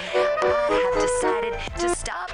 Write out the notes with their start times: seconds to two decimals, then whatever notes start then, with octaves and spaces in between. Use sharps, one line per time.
0.14 F#4 B4 D5
0.37 D#5
0.42 F#4 B4 D5
0.70 D#4 G#4 B4
0.96 D#4 G#4 B4
1.23 D#4 F#4 A#4
1.78 F4